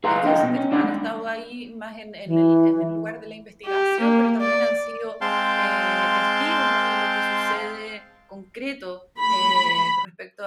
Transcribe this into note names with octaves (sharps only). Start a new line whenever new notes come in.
G#4 B4 F5 A#5 C6
F2 D4 D#5 G5
B2
C#4
D4 D5 F#5 B5
G#3
E3
G4
A#3
D5
G#3 C4 F5 G5 A5 C6
B5